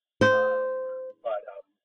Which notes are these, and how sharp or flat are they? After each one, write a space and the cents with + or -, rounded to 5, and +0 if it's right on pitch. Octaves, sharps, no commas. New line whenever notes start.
C5 -15